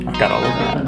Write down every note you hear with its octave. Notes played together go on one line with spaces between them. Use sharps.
D#4 C6
F4 D#5 G#5
G3 A3 A#3